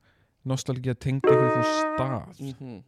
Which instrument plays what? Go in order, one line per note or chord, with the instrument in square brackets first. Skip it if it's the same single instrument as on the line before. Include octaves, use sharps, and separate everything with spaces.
[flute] D#4 [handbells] F#4 A4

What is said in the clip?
nostalgía tengd einhvern svona stað Mm -hmm.